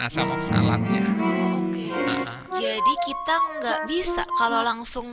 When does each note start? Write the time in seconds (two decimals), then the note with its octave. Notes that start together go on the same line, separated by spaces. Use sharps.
0.13 D#3 F#3 E4 A#4
0.46 F2 A2 D#3 F#3 A3 A#3
0.82 F#3 G3 A3 A#3 C4 G4
1.14 F#3 A#3 E4 F#4
1.55 E3
1.89 C#4 D4 F4 F#4 A#4 C5
2.49 F#4
2.62 C#5
2.77 C6
2.96 F5
3.10 C#6
3.34 C#6
3.48 D#5
3.68 D#4
3.87 D#5
4.05 F4
4.28 C6
4.48 C#4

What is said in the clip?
asam oksalatnya. Oh oke. Ha-ha. Jadi kita nggak bisa kalau langsung